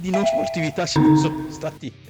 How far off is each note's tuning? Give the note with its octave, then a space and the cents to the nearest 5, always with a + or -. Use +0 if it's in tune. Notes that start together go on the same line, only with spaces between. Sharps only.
E5 +0 G5 +20
D3 +0 C4 -15 D#4 +0